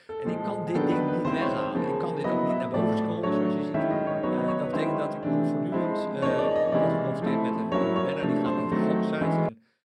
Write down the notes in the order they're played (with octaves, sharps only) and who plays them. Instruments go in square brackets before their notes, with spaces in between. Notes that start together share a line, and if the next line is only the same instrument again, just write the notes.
[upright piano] A4
A#2 F3 G#3
G#4
D#3 F#3 B3 D4 A4
B4
B4
D#3 G#3 C4 E4 C5
C#5
C5
C#3 F3 A#3
F#3 B3 E4 D#5
E5
A2 F3 A3 D5
F#3 A3 D4 C#5
D#3 G#3 C#4 E4 E5
D#5
C#5
F#3 B3 D#4 C#5
C#5
B4
D#3 G#3 C#4 E4 C5
C3 E3 A3 D4
F3 G#3 C4 E4
C#3 F3 A#3 D#4 C#5
D5
D#5
C3 E3 G#3 C#4 E4 D5
F3 A3 C4 E4
F#3 A#3 C#4 E4 C#5
C#5
C3 F3 A3 D4
C5
D#3 F#3 A3 C4
E3 G#3 C#4 E4